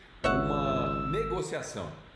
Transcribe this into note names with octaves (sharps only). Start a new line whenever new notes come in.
G#1 C#2 C#5 E5 F#5 E6